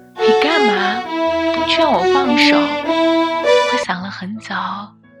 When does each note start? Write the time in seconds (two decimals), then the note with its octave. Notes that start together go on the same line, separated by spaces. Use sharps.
0.19 F#4 A4
0.48 G#4
0.79 F#4
1.08 E4
1.98 F#4
2.27 D4
2.87 E4
3.46 B4 D5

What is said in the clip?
：“你干嘛不劝我放手？”我想了很久，